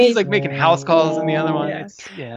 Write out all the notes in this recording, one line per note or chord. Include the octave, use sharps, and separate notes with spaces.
C#3
D#3 E3 G3 B3 D#4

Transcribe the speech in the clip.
he's like making house calls in the other one. Yeah. It's, yeah.